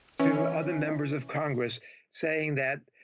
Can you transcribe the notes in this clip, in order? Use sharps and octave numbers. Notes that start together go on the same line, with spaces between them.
E3 C#4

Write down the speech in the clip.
to other members of Congress saying that